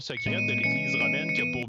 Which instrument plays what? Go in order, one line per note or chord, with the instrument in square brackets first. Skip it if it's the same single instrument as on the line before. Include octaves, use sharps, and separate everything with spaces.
[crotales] C#7
[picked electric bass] A2 G#3 B3 [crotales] D#7
[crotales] D#7
D#7
[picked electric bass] E3 G#3 C#4 [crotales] C#7
[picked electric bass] E3 G#3 C#4 [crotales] D#7
[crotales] C#7
[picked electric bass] E3 B3 [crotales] D#7